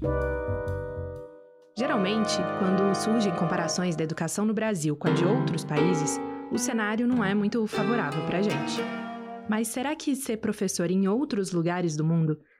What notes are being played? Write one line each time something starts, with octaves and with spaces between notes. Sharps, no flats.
D#4 G4 B4 D5
G#2 D#3 F4 D5 D#5 F#5
D3 E3 G3 C4 A4 A#4
B3 C#4 G4 A4 A#4
B3
E2 G2
D#3 C4 G4 A4
E3 G#4
A2 F#3 A#3 D#4
G3 A#4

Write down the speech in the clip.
Geralmente, quando surgem comparações da educação no Brasil com a de outros países, o cenário não é muito favorável para a gente. Mas será que ser professor em outros lugares do mundo